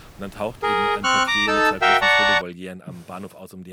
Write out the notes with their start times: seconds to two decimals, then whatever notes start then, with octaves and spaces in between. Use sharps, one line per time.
0.63 G#4 A#4
1.04 C4 C#6 F6 F#6
1.28 A#5 D6
1.48 D#4 A4 A5 E6
1.82 F#4 A#4 E5 F5 G5 E6
2.02 D5 F#5 A5 A#5 C#6